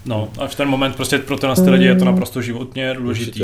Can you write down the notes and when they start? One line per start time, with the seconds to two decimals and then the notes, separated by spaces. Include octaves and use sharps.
1.57 F#3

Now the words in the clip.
no a v ten moment prostě pro ty lidi je to naprosto životně důležitý.